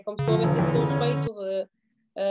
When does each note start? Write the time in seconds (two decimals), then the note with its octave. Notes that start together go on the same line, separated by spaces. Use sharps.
0.19 C#3
0.27 D3 F3
0.44 E1
0.59 E2
0.74 C#3
0.90 C#4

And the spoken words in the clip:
Como se não houvesse aqui um respeito de,